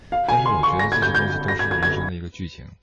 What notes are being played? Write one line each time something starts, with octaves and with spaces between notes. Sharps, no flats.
F5
G#5
C6
C#6
A#6
G#6
G6
G6
A#6
G#6
G#6
G#6